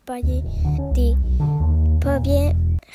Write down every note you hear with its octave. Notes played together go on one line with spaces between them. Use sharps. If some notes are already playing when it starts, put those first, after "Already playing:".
D2
D1
D3
C#4
C2
B1
D3
D#2
A#2
E1